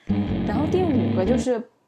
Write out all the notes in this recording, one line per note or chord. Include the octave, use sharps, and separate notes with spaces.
G2 G#3
F#1 F#2 A2
F2 G#2 D3
G#2 C#3 A#3
D#2 D3 A3 A#3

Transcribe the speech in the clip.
然后第五个就是